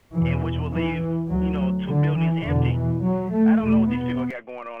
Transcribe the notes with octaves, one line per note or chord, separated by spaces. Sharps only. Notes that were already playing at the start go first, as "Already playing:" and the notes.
E2 B2 E3
E3
D2 F#3
D3
E3
E2 B2 D3
E3
F#3
A3
E2 B2 A3
B3